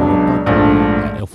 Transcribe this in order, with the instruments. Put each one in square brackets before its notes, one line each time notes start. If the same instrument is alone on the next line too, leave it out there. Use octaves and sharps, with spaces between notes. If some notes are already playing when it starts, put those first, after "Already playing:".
Already playing: [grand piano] C#2 B2 F#3 [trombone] D4
[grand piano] A#1 G#2 F3 A3 [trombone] D4